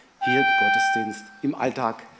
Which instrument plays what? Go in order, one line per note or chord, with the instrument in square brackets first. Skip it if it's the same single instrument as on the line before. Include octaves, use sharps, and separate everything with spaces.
[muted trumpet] G5